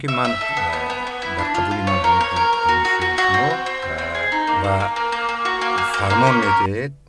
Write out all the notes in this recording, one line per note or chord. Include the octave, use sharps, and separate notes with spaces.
E5
E5
A4
B3
B3
B3
B3
E4
D4
F4
F4
C#5
A#4
C#5
A#4
A#4
F#4
F#4
F#4
F#4
C4
C4
C4
C4
C4
G#4
D#4
A#3
A#3
A#3
A#3
A#3
A#3
F#4
A#3
A#3
A#3
A#3
C#4
A#4